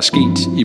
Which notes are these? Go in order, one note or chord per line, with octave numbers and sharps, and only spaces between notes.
G2 F3 C4 E4 B5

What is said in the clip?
sket i